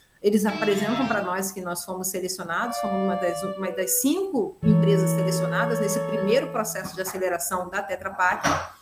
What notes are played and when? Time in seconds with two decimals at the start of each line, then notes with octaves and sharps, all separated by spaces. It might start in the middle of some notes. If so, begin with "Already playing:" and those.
0.50 D#3 E4
0.71 D3 F4 E5
0.89 D3 F5 A#5 E6
1.02 A2 G4 A4
2.64 D5 F5
3.58 B4
4.63 E3 A#3 A4 C#5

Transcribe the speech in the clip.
eles apresentam para nós que nós fomos selecionados, fomos uma das, uma das cinco empresas selecionadas nesse primeiro processo de aceleração da Tetra Pak.